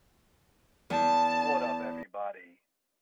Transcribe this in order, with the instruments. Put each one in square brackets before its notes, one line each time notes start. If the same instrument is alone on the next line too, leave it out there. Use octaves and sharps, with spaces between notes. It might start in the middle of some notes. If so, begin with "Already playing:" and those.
[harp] E2 [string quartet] A5